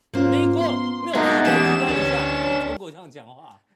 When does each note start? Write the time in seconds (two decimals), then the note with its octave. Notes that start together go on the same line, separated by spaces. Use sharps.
0.14 G#2 A#3 C#4 F4 C5
0.60 B3 C6
1.15 B2 G#3 A#3 D#4 E5
1.45 E2 C#4 G4 G#4 E7
1.88 D2 D4 B4 C#5